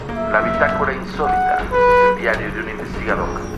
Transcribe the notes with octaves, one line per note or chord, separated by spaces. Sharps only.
E5
F#5
B4